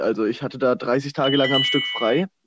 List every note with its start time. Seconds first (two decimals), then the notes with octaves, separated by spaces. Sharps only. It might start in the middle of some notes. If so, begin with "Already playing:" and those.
1.24 F#7
1.34 G7
1.44 B6
1.54 F#7
1.64 C#7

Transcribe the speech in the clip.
Also ich hatte da 30 Tage lang am Stück frei